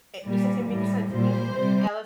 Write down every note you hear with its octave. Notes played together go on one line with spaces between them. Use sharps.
A#2 G3
A2 G3
A#2 G3 C5
C3 G3